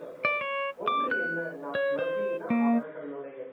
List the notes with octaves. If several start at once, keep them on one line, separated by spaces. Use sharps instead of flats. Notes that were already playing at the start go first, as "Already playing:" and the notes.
D5
C#5
D6
F#6
C#5
C5
A#3